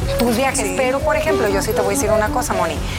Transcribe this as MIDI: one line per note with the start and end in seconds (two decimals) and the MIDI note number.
0.06 0.27 73
0.27 0.48 59
0.52 0.72 61
0.83 0.99 61
1.01 1.21 75
1.27 1.45 67
1.47 1.62 62
1.71 1.88 71
1.92 2.01 61
2.07 2.20 76
2.27 2.45 62
2.53 2.68 76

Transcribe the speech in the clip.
tus viajes. Pero, por ejemplo, yo sí te voy a decir una cosa, Moni.